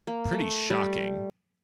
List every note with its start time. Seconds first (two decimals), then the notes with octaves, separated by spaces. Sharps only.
0.07 A#3
0.33 A3
0.70 G3